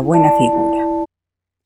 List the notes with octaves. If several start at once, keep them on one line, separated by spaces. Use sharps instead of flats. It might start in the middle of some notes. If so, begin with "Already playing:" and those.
Already playing: E4
D5 A5
E4